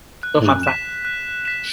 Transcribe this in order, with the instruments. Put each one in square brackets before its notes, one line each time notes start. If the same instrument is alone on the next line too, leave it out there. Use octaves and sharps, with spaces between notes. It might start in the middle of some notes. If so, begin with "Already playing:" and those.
[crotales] F#6
B6 E7
F#6
B6 E7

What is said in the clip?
เพื่อความอืมสัตย์